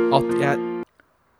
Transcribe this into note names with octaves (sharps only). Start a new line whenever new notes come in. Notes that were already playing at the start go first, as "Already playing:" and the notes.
Already playing: F3 A#3 F4
F3